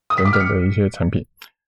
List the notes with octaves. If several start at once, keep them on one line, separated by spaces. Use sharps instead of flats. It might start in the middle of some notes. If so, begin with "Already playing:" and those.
D#6
B6
D6
F6
C#7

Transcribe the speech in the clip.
等等的一些产品，